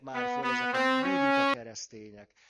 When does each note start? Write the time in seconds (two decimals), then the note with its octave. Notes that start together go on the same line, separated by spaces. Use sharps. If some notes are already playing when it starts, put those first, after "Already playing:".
0.13 B3
0.42 B3
0.72 C4
1.02 C#4